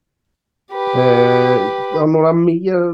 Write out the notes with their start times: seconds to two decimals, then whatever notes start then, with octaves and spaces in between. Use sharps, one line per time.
0.73 G4 B4